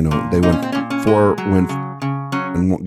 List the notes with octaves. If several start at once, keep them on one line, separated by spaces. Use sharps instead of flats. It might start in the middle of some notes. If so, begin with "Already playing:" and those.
A#2
A#2 D#4
C#4
C4
A#2 C#4
C#4
G#3
F#3
C#3
C#3
F#3 C#4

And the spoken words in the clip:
know, they went four went and